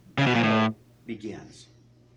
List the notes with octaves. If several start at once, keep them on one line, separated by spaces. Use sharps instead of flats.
C#3
B2
A#2
A2